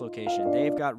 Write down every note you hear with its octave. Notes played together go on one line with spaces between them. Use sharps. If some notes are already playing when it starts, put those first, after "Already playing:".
Already playing: A#2 D#4 F4
F4 F5
D#5
D4 D5
D5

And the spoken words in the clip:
location. They've got